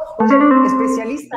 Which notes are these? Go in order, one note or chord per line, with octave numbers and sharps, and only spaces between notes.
A3
C#4
D4
C4